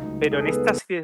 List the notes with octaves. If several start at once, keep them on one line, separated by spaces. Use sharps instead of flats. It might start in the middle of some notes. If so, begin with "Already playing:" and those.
Already playing: C#2 C#3 F#3 A3 D#4 D#5
G#4
A4
B3 B4